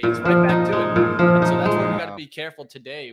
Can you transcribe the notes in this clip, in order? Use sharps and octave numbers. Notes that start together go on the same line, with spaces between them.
A#2
F3
D#4
G#3
A#2
F3
D#4
G#3